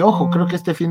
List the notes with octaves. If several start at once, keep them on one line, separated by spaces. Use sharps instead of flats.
F3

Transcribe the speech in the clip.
ojo, creo que este fin